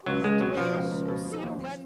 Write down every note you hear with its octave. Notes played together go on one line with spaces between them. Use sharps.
C#2 F#3
C#2 G#3
B2 F#3
B2 F3
C#2
C#2
B2
B2
D#2